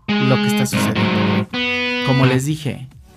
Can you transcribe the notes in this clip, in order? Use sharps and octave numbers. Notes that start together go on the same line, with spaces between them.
G#3
C2 G#2
G#2 F#3
B3
B2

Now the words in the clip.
lo que está sucediendo hoy. Como les dije,